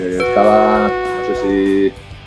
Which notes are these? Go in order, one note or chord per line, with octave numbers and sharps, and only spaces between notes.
F#4 B4